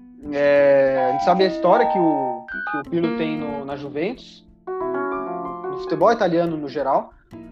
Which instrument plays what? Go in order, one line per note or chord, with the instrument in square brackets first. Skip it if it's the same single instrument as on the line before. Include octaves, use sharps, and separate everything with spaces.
[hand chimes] F5 G5 B5
E4 D#5
D#5 G5 A5 A#5
F#6 G6
G#5 D#6
[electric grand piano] A#3
[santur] F#4
E4
C#4
D6
F3
C6
F#4
G#5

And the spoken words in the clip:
É, a gente sabe a história que o, que o Pirlo tem no, na Juventus, no, no futebol italiano no geral,